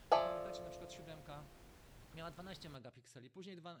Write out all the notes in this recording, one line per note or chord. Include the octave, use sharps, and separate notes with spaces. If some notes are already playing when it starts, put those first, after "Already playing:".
F3 A4 D5 E5 G#5